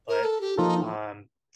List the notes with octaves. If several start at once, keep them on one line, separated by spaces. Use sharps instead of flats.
A#4
A4
G4
F3 A#3 D#4 F4 A4